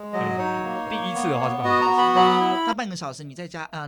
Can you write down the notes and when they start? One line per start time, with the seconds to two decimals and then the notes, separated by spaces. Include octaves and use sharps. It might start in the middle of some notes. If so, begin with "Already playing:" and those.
Already playing: G#3
0.13 F#3 D#5
0.38 D#4 C#5
0.64 A#3
0.89 A#3
1.14 B3
1.40 B3
1.64 F#4 D#5
1.82 A#5
1.90 B3
1.98 B5
2.15 F#3 B5
2.40 E4